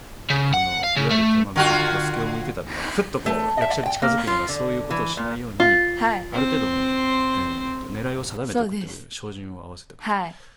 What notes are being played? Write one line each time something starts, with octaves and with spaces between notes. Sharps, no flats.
C#3
F#5
F5
C#3
A3
D3 F4 F#4
A3
E5
G5
A#3
F4
D3
E3
A#2
F4
C4 C5